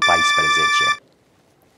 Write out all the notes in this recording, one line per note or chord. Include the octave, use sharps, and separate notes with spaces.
D6 A6